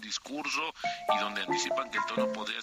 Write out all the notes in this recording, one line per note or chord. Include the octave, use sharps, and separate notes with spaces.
F5 C#7
D#5 F#5 G5 A5 D6
C#4 F4 A5 B6
E5
B5 C6 F6 G#6 A#6 C7
A3 C5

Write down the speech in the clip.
discurso y donde anticipan que el tono podría